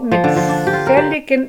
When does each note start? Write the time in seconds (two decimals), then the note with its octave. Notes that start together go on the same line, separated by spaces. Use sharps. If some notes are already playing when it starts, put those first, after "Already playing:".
Already playing: A#3
0.12 F3
0.24 D3
0.36 F3
0.49 D4
0.67 G4
0.73 F4
0.87 A#4
0.97 G4